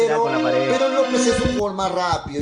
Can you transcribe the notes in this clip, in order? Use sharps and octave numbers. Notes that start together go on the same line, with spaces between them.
D#4 C5 D#5 F5
B3 C5 D#6 F#6 A6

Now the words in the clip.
lateral con la pared. Pero López es un jugador más rápido.